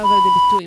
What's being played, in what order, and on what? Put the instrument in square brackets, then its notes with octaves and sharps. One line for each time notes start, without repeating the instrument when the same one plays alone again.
[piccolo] B5